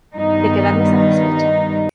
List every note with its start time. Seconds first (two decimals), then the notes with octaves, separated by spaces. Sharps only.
0.15 G2 D#3 G3 B3 D#4
0.96 D#4